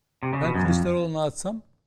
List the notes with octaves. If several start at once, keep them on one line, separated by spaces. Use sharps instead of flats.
C3
C#3
B2
F#2
F2